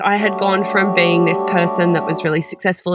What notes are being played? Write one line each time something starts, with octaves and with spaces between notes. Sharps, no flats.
F#3 G3 A3 D4 F#4 G4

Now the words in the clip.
i had gone from being this person that was really successful